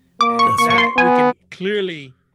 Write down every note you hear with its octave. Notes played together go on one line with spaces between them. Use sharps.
A#3 D6
C#6
A#3 C#6
C#6
C6
B3 G#5